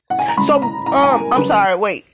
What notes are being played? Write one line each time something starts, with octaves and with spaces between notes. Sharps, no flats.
F#5
G#5
A#5
C#3 G#3 B5
A#5
A#5
G#5
A#4
C#3 F#3 B4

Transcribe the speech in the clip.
So, um, I'm sorry, wait.